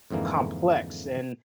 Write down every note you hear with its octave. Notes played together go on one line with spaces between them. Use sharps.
F2 G#2 D3 E3 A#3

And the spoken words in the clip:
complex. And